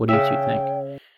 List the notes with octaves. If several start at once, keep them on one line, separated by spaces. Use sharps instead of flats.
C#3 C#5 E5 G5